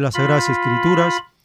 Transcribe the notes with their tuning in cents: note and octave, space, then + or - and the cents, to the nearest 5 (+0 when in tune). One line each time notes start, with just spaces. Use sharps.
F4 +15 B5 +0